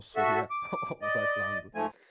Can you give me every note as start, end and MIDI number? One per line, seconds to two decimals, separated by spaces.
0.16 0.40 66
0.16 0.40 69
0.16 0.40 76
0.50 0.92 86
1.02 1.58 74
1.02 1.58 75
1.75 1.86 44
1.75 1.86 53
1.75 1.86 57
1.75 1.86 80